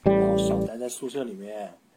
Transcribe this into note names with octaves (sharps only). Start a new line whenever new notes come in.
A1 G3